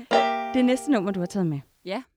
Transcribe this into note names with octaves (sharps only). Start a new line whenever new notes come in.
A#3 G4 E5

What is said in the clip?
Det næste nummer, du har taget med. Ja.